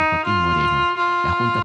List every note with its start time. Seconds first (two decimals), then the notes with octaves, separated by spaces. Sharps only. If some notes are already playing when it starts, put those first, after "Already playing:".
Already playing: D#4
0.25 F4
0.97 F4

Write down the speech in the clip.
y Joaquín Moreno. La Junta